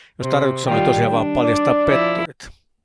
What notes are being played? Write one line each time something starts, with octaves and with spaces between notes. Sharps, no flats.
C3 C5
D#3 G3 F4 G5
D4
D5
F3 E4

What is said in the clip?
jos tarkoituksena oli tosiaan vaan paljastaa petturit.